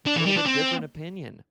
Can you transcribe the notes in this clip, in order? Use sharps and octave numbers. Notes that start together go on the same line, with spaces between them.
D4
E3
G3
D4
C4